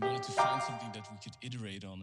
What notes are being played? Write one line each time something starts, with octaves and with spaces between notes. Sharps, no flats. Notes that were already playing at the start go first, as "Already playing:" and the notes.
G4
D#5 F5 G5 A#5 D6